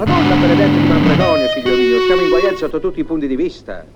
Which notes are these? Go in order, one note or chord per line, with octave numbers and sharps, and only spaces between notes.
G#2 D3
F2 C#3
D#5
F#4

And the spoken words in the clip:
Madonna benedetta di Manfredonia, figlio mio, siamo inguaiati sotto tutti i punti di vista.